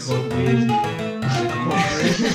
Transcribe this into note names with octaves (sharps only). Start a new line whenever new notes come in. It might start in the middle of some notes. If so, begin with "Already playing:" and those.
A4
F2
A#3
G#4
E3
A3
C3
F4
D#3
G4
G3
C5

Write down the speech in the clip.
Hot Wheels y madre.